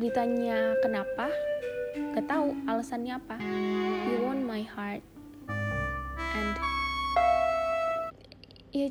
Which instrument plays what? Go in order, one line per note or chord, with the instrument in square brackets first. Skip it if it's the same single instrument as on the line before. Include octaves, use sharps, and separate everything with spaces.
[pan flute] C5
D5
B4
D4
C#4
[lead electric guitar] G#3 [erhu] F#4
[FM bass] G#2 [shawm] D5
[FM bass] C2
[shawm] E4
C#6
[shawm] E5 [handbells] F5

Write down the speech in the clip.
ditanya kenapa nggak tahu alasannya apa. You won my heart. And ya